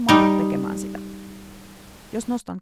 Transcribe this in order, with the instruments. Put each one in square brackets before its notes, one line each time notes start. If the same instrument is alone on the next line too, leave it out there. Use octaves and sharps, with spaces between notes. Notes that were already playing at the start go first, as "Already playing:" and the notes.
[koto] G3 D#4